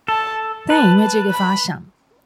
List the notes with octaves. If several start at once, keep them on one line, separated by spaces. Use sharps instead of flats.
A4 A5
B4 A5
A5
B5